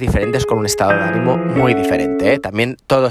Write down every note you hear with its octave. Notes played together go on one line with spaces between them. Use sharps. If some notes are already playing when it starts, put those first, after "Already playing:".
G#4
E3 F3 G#4 A#4 G6
C#4 A4 E5 F#5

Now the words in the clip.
diferentes con un estado de ánimo muy diferente, ¿eh? También todo